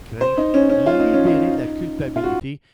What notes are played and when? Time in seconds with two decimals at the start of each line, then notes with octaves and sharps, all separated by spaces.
0.21 C5
0.37 D#4
0.54 C#4
0.70 C#4
0.86 F4
1.00 D#4
1.13 C#4
1.27 D#4
2.16 F4
2.24 F#4